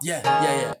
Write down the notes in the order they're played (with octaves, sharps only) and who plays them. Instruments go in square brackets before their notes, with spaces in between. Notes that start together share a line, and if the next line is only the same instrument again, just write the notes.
[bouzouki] D#3 A#3 C#4 G#4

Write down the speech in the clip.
Yeah, yeah, yeah.